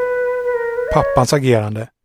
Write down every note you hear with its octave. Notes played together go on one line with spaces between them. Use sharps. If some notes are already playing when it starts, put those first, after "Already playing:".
Already playing: B4
B4
A#4
B4
D#5
C#5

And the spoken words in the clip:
Pappans agerande